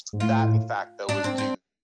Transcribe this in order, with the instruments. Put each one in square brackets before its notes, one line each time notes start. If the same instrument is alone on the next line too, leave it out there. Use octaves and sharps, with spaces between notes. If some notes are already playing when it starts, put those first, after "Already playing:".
[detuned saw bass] G#2
[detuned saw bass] A2 [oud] F4
[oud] D4
C4
C4